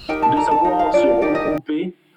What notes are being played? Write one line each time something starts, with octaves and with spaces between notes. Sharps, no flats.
D#4 G4 A#4 G5
A5
D4 A4 A#5
A5
D#4 G4 A#4
F5
D4 F4 A4 D5
D#4 G4 A#4 D5
D#5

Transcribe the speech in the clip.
de savoir se regrouper